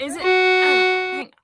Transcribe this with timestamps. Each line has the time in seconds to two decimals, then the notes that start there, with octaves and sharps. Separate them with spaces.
0.23 F#4